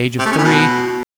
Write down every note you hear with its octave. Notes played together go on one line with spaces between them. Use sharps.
C3
A3
C#4
E3
B2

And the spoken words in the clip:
age of 3,